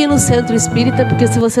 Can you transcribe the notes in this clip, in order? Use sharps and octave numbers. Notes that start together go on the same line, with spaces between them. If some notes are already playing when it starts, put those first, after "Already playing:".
Already playing: F#5
F#2
E3
E3
A2
A2 G5
E3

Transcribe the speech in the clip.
ir no centro espírita, porque se você